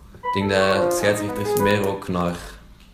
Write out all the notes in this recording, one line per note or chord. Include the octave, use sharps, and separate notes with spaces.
B5
A4
C#6
F3
G#2
D#4
B3
G#4
B4
C#2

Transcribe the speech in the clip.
Ik denk dat scheidsrechters meer ook naar